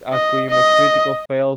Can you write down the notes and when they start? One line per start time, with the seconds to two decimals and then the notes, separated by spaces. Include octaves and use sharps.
0.13 D#5
0.50 D#5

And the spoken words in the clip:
ako imaš critical fail,